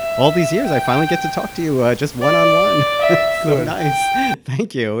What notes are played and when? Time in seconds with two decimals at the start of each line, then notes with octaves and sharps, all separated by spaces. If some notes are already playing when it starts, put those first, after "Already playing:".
Already playing: E5
0.65 G5
2.23 D5
3.01 E5
3.81 G5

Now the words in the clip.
all these years, I finally get to talk to you uh, just one on one. So Good. nice. Thank you.